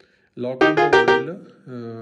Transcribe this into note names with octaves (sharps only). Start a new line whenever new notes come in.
D#4 G4
F4 G#4
G4 A#4
G4 A#4